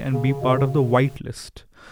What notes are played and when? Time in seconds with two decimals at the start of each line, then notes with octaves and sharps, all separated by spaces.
0.13 C#3
0.26 C#3
0.41 B2
0.55 C#3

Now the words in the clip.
and be part of the whitelist